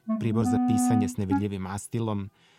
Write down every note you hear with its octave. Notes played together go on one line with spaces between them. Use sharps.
A3
G#3
A3
B3
C#4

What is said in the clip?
pribor za pisanje s nevidljivim mastilom,